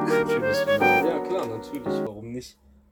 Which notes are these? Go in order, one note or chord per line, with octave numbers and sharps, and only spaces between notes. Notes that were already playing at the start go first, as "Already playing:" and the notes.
Already playing: D#3 G3 A#3 D4 F#4
A#4
A#4
C5
C#5
C#5
F#3 B3 D4 F#4 A#4 G5
D#3 G#3 C#4 F#4